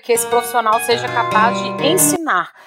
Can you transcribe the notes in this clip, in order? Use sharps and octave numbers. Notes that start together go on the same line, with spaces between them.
A#3
F#5
G#5
B2
F4
G3
D#3
D4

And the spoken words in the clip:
que esse profissional seja capaz de ensinar.